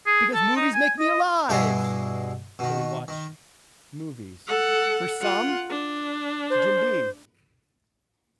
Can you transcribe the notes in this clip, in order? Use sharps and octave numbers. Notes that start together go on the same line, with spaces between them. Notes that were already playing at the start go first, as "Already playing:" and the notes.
G#4
A4
D#4
G#5
D#5
G2 B2 E4 G#4 F5 C6
B2 D#3
D#3
A4 F#5
F4 F#5
D4
C5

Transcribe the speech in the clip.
because movies make me alive. So we watch movies. For some, it's Jim Beam.